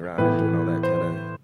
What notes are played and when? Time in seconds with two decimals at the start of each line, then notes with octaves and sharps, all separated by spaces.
0.18 A2 E3 B3 B4
0.83 C5